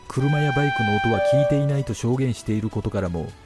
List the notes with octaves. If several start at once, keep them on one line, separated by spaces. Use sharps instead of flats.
G5
D5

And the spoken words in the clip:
車やバイクの音は聞いていないと証言していることからも